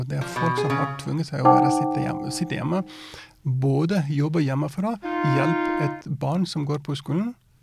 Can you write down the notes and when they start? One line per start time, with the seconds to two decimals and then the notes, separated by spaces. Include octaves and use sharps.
0.21 F3
0.36 B2
0.57 G#4
0.70 C#3
1.45 D#4 C5 F#5 G5 A5 D6
5.05 D#4 F4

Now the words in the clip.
Det er folk som har tvunget seg å være sitte hjemme. Sitte hjemme. Både jobbe hjemmefra, hjelpe et barn som går på skolen